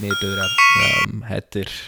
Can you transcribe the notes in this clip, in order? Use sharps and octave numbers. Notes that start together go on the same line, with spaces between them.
F6
F6 F7
C#6 B6 C#7 D#7 E7
D7 F7 G7